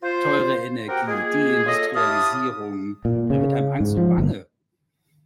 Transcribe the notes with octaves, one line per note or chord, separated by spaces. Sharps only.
F4 C5
C4 F#4 G4 A#4 F#5 G5
G#3 A#3 F4 G#4
F4 A4 C#5 D#5
E4 G4 C#5 F5 A5 D#6
A#2
C#3
G#2
F3
G1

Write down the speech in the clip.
teure Energie, Deindustrialisierung. Da wird einem Angst und Bange.